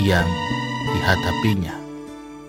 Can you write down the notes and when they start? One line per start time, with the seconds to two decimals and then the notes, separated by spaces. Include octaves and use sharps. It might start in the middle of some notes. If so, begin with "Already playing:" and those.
Already playing: A#5
0.19 F#2 D#3 A#3 B5
0.50 B2 A#3 C#4
0.81 B2 A#3 C#4 A#5
1.12 B2 A#3 C#4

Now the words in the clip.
yang dihadapinya.